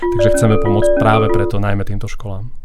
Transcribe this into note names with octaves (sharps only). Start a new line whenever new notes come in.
F4
D5
C#4
A4
F4
D5
C#4
A4
F4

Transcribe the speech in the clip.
Takže chceme pomôcť práve preto najmä týmto školám.